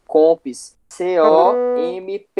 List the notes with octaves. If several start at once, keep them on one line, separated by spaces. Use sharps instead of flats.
A3
F3
F#4
B3